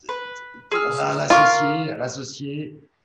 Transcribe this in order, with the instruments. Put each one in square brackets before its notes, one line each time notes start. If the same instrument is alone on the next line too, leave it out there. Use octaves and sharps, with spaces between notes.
[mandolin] B4
G#4 E6 F6
[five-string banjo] F4 [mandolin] A#4 C#6 D6